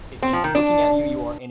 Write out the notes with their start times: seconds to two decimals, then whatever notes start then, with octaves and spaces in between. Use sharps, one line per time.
0.22 C4
0.33 F3
0.44 D#3
0.55 D4